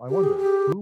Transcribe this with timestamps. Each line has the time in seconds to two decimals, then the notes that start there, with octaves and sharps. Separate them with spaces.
0.09 G4
0.24 G#4
0.37 G4